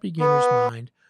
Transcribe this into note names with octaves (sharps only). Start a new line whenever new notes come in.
B3